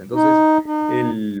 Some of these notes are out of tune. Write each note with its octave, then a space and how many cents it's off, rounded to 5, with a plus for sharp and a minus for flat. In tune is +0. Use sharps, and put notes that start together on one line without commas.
D#4 +5
D#4 -35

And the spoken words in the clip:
Entonces,